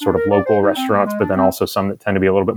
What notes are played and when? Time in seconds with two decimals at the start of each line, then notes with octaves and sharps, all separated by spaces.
0.01 D4
0.15 A#4
0.31 D5
0.46 C5
0.61 D#4
0.76 C4
0.91 A#3
1.06 G#3
1.21 D4
1.36 C4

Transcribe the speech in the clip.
sort of local restaurants, but then also some that tend to be a little bit